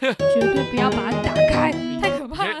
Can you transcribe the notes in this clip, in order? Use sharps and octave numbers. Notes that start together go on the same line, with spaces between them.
C#5
G4
B4
G#3
A#3
G#3
E5
D#5
B2
E4
C#4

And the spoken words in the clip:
绝对不要把它打开， 太可怕了。